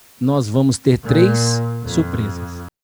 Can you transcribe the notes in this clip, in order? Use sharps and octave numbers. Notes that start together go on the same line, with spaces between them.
A#2
F2